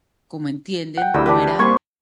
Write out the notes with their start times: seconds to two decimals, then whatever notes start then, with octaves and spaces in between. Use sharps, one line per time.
0.98 F#5 G5
1.14 D2 G3 E4 D#5 E6
1.26 D4 G4 B4
1.59 G3 A#3 C4 C6 C#6 G#6